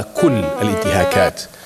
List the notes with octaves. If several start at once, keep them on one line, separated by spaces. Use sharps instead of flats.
D4
C#4
C#4
B3
A3
D4
C#4
B3